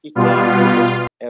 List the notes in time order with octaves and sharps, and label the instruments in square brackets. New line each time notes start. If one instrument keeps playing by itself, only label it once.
[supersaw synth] B2 G3 B3 F4